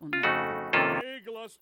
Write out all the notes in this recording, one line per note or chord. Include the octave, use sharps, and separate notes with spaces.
F4
F2 C#3 A3 D#4 F#4
F2 C3 D#3 A#3 C#4 F4 A4